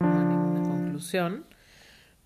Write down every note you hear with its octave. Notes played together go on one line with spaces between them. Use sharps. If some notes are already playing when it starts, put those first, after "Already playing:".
F3 D4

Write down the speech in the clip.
como a ninguna conclusión,